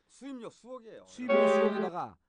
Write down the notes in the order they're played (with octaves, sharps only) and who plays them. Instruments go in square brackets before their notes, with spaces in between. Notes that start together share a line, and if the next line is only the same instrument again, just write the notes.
[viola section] G#3 A3 G4 [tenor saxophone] C#5